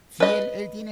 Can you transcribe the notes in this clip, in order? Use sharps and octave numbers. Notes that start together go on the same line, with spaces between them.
B4 D#5